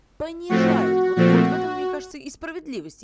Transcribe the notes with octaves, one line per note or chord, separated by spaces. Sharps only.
A2 F3 A3 C4 F#4
A#2 F3 A3 C4 F#4